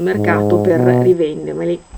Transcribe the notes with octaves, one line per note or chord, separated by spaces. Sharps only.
G#2
B2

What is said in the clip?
mercato per rivendermeli